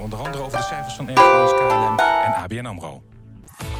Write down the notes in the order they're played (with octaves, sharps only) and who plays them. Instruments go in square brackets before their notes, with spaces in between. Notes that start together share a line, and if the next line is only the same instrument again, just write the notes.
[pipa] C#3
D5 G5
[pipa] A#3 B3 F4 [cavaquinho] G4 [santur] B4 [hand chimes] C5 D7
[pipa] D4 A4
[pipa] E3 A#4 [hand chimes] E5 G#5 A5 [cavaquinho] F#5